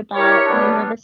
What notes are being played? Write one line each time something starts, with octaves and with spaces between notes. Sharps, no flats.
E4 G4 A#4 C#5
G3 B3 D4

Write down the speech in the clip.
about my nervous